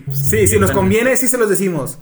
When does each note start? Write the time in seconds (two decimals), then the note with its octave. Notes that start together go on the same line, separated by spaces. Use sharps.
0.07 C#3
0.26 E2
0.36 G#2
0.45 F#2
0.55 F#2
0.63 G#2